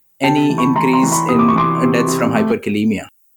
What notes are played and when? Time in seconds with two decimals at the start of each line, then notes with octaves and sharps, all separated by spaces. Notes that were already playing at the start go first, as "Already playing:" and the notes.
0.23 C3 G5 A5
0.50 E3
0.58 B5 C#6
0.76 E3 A#5 C6
0.93 A#5 C6
1.03 E3
1.12 B5 C#6
1.29 C3 D#6
1.39 D6
1.48 C#6
1.56 E3 C6 D6
1.82 C3
2.08 C3
2.35 A3